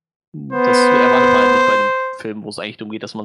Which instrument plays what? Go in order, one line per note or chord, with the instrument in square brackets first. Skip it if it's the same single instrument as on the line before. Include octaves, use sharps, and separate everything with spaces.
[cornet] B3 [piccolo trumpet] C5